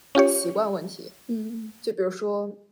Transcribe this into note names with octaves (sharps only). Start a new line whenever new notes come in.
C#4 F4 G4 C#5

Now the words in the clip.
习惯问题，嗯就比如说，